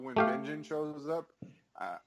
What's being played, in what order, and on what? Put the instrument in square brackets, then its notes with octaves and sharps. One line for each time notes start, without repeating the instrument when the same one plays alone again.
[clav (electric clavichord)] A3 G4 F5